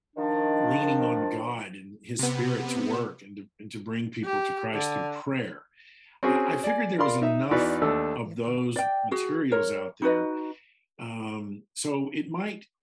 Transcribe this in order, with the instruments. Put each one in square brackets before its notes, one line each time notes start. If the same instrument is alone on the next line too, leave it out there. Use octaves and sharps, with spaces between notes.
[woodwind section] D#3 F3 D4
[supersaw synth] C3 B3
[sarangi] G4
D3
[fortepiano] C4 C#4 F#4 G#4
D5 G#5
F4 A#4 D5 B5 C6
D#4 E5
E2 E3 D#4 F#4 B4 D5
D#2 A3 D4 A4 A5 E6
[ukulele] D5 G5
F#4 G#4
A#4 C#5
D#4 F#4 B4 D#5